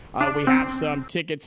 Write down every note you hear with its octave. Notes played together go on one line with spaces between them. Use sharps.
D4
C4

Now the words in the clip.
uh, we have some tickets